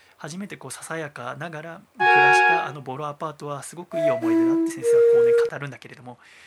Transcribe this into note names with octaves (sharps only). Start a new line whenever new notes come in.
F#4 A#4 G#5
E5
E4
A#4